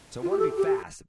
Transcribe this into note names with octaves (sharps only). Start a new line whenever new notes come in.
F4
G4
A4
G4